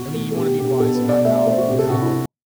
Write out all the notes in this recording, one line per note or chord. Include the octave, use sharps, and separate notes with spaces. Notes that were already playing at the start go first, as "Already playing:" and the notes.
Already playing: B2 F#4
A3
A4
B2 G4
B2 G4
G4
B2 A4
B4
B2
D5
A3 E5
D5
A3 C5
F#4
C3 G4
A4
C3 F#4
E4